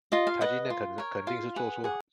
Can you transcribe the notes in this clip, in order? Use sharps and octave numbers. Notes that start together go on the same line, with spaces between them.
F4 D#5
F5
B4 D#5 F#5
F4
A#4 C#5
F4 F5
G#4 B4 F#5
G#4 F#5